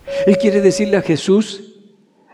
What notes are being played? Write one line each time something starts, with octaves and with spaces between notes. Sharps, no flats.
C#5